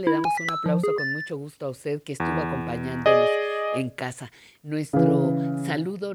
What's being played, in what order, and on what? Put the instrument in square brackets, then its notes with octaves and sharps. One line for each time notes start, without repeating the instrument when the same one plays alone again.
[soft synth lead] E4
G#5
B6
E6
F3
G#4
A6
A6
[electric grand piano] E2
G#4 D5 D#5
[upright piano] C#3 E3